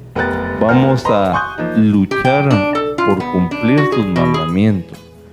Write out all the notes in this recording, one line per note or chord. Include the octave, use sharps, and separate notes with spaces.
F1 B3 G4 A#4 F#6 A6
D2 B3 A#4 C5 F#5 F6
B4 D#5 A#5 C6
G#5 C6 C#6 D#6 F#6 G6
F3 A#3 D#4
G4
G5
D4
A4
F4
B3
D4
F#4
G#4
B2
G#4